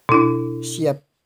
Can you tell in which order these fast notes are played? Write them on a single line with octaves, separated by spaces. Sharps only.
B2 E4 D4